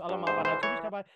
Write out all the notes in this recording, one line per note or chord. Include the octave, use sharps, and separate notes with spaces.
G2
G#2 C5
E3 C5
E3 C#5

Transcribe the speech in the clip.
Alomar war mhm. natürlich dabei.